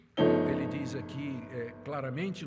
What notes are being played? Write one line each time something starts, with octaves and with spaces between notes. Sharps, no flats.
G1 F3 A3 D#4 C#5 G7